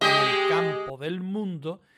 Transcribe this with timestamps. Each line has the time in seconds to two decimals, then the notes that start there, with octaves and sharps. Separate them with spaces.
0.01 G#3 G4 D#5